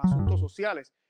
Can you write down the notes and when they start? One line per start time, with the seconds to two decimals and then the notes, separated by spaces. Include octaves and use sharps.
0.04 F#3
0.11 C#3
0.19 G2
0.27 F#2